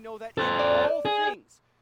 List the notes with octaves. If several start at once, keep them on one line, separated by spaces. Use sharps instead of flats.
A4 C5
D5
G#4